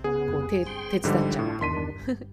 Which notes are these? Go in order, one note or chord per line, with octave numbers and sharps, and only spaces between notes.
C#3 B3 G#4
G5 C6
G#2 D3 F3 G3
A2 D4 F4
E2 D#3 D4 C6 B6 D#7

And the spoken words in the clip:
こう手手伝っちゃうみたいな